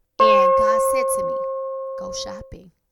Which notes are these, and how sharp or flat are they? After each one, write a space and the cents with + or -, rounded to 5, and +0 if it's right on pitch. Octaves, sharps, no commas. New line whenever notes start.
C5 +30 C#6 -45